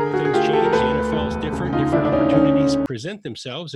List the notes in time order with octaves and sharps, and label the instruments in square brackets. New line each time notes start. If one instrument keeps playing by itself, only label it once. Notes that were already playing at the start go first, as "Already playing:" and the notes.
Already playing: [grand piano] D3 G#4 A#4
F#4 G#4
G#4
A3 F4 G4
G4 A4
A#4
D2 A4 B4
E1
C#3
D#4 F4
D2 D4 E4
D4
C#4 D#4
D3 C#4 D#4